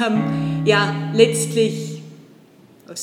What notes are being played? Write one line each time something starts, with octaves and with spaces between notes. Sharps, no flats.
D#3 C#4